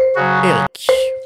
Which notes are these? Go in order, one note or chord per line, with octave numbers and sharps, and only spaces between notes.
C#3 F#3 F#4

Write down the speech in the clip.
Eric.